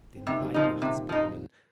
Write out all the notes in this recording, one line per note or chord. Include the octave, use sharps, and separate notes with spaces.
C4
C3 A#3 D#4
G3 C4
A#2 D#3 F3 D#4
A#2
C3
F3 D#4